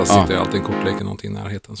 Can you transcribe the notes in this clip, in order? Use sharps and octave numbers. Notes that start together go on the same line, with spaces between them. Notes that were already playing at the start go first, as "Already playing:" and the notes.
Already playing: D#3 G#3 C4 F4
D#3 G#3 C4 F4
D#3 G#3 C4 F4